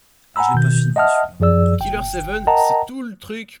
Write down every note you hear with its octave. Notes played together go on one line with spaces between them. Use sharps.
F#5 G#5 A#5 B5 E6
B2 D#3 G6
D#5 E5 F#5 A5 D#6 F6
F#2 F3 G#4 D5 E6
G1 G5
A#4 D#5 F#5 G5 A5 A#5